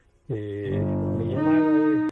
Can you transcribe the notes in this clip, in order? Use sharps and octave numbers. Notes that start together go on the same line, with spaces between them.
G1
D#4